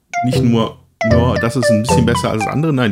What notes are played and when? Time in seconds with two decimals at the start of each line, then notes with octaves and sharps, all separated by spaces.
0.14 F5
0.33 F2 C3 E3
1.01 E5
1.11 F2 C3 E3 D5
1.36 D5
1.63 D5
1.89 F2 C3 E3 G3 A5
2.15 B5
2.41 G5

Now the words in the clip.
nicht nur, nur, das ist ein bisschen besser als das andere, nein,